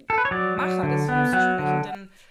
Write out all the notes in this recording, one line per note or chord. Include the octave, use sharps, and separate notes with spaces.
A4
B4
C#5
F#3 D5
F#3
D3
B3
F#3 F#5
D3